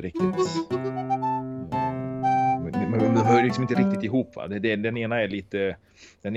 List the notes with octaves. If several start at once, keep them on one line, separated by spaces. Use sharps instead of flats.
E4
F#3 F#4
E3
F#4
E3
E4
C3 F#4
G4
F#5
G5
A5
C3 A5
G5
B3
C4
A5
B3 G5
A3
G3 F#5